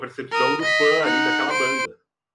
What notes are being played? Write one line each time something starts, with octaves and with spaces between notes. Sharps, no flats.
A#4 D#6
D#5 B6
D#4 F#5
C5 D7